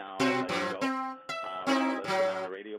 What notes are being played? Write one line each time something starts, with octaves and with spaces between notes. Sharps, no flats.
B2 C4 F#4
F#2 A2 F3
C4
E5
C4 D#4 E4
A2 F#3